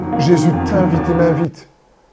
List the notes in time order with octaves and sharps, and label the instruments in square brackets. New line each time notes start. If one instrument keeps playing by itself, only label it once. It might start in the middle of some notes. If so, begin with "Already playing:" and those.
Already playing: [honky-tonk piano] F2 D#3 F#3 A#3
A#3
D#3
F2
F#3
D#2
D#3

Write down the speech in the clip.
Jésus t'invite et m'invite